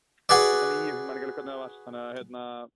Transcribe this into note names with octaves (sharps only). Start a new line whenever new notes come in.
F#4 G#4 B4 D5